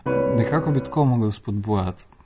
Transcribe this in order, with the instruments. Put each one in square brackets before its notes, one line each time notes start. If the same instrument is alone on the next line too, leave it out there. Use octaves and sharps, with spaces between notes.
[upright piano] C2 B4 C#5